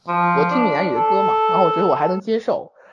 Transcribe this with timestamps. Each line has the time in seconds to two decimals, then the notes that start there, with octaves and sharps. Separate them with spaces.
0.08 F3
0.51 D4
0.96 A4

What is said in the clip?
我听闽南语的歌嘛，然后我觉得我还能接受，